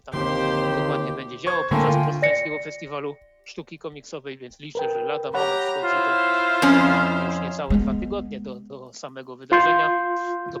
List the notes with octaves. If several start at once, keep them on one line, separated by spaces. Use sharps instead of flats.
D#2 D3 A#3 C4 G4 C5 C6
C5 C#6 G#6
A2 D3 A#3 A4 G5 G#5 C6
F4
D5 A#6 C#7
A#4 B4 G5
G4 C#5 F#5 A#5 B5
E4 F4 C5
F2 C#4
G#3 B3
F4 C6 G6